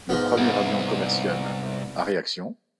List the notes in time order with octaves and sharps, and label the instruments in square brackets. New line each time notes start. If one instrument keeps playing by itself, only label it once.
[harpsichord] G#2 F3 B3
[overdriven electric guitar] C2